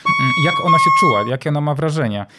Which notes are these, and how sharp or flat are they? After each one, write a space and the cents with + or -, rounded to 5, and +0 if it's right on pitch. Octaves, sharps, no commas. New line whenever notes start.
C#6 +10
C#6 -40